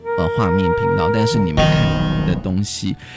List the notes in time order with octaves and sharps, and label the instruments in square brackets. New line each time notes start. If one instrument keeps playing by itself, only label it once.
[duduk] A#4
[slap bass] D#1 B1 F3 [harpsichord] D#3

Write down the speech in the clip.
呃，画面频道，但是你们看的东西，